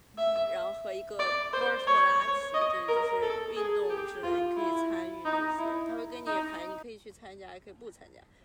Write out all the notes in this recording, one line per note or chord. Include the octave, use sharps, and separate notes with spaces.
E5
D5
C5
C#5
C#5
D#5
A#4
A4
G#4
G4
F4
E4
D#4
E4
D#4